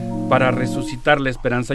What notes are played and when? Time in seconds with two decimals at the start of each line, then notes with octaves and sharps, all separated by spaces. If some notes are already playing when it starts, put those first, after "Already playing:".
Already playing: A#2 F#3 A#3
0.12 D#4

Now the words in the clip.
para resucitar la esperanza.